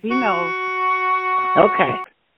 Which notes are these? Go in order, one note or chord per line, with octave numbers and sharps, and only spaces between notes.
F#4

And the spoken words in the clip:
He knows. Okay.